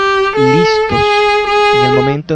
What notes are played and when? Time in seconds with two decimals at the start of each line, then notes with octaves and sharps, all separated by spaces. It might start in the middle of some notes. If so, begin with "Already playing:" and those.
Already playing: G4
0.36 A4
0.92 G#4
1.47 G#4